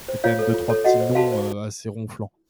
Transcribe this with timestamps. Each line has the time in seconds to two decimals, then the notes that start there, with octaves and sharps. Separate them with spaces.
0.08 C5
0.24 F4 C#5 F5
0.39 A4 C#5
0.54 F4
0.70 A4 C#5
0.84 F#4 D#5 F#5
1.00 C5
1.15 F#4 F5 A5
1.32 C5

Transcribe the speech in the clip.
quand même deux, trois petits noms euh, assez ronflants.